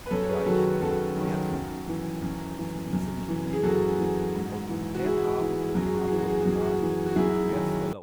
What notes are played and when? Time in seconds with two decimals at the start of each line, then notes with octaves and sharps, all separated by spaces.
0.06 B4
0.11 F#2 A4 C#5
0.23 C#5
0.29 G#4 B4
0.46 D#3 F#3 F#4 A4
0.64 F#4
0.82 F#2 F#4 A4
1.17 D#3 F#3
1.51 F#2
1.88 E3
2.22 F#2
2.58 E3
2.93 F#2
3.28 E3
3.53 G#4
3.63 F#2 F#4 A4
3.99 E3
4.35 G#2
4.69 E3
4.95 F#4
5.04 G#2 E4 G#4
5.40 E3
5.75 F#2 F#4
5.86 G#4
5.97 F#4
6.08 E3 G#4
6.19 F#4
6.30 G#4
6.41 F#2 F#4
6.51 G#4
6.62 F#4
6.81 E3
7.06 F#4
7.16 F#2 E4 G#4
7.51 D#3 F#3